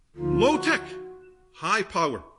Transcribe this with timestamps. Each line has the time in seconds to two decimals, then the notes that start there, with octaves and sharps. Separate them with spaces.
0.16 D2 D3 F3 A#3 D#4 F4
0.49 F#4